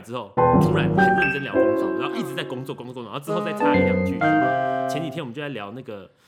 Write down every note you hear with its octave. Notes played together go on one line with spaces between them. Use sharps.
E1 B4 G5 A5 C6
G#1 F#2 F3
F#3 G4 G5 G6
G6 E7
C#4 E4 F#4 C5
G#3
B3 D4 A5
F#2 C5 C7
D#3 F5 G6
C3